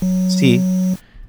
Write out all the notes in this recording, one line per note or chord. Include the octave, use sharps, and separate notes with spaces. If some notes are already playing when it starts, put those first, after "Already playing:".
F#3